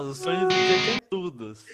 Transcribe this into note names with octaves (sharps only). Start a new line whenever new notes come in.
F#4
G#3 C4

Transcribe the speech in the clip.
Nossa, o sonho do Chuck é tudo.